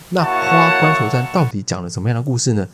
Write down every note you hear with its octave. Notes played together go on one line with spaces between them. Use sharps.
A#3 E4 F#4 C#5 F#5 A5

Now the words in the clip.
那花关锁战到底讲了什么样的故事呢？